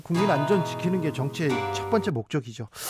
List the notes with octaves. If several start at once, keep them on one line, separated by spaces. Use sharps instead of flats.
B2 E3 D#4 B4
G#2
G2 A#3 D4 F#5